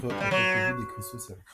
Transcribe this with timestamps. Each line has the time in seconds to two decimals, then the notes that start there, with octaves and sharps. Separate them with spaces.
0.10 G2
0.20 G3
0.31 F#3